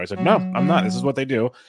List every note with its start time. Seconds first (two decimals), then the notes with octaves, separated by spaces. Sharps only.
0.17 F#3
0.57 F#3